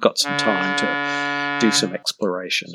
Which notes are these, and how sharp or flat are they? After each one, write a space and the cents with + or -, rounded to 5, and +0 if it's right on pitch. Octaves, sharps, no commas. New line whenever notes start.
D3 -45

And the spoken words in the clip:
got some time to do some exploration